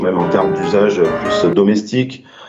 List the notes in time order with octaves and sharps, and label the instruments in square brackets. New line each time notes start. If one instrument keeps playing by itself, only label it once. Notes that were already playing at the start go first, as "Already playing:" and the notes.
[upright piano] G2 D#3 G3 D4
G4
G#4
C2 A#2 G#3 D5
D#5